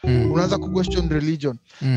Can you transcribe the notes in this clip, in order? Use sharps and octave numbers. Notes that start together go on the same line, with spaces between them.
E2 F#4
E4
D#3 D#4
E4
C3
F#3
B1 G4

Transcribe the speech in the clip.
Mm. unaanza kuquestion religion Mm.